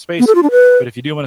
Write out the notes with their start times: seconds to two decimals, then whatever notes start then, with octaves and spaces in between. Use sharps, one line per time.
0.19 B3
0.27 A4
0.35 F4
0.43 D4
0.51 B4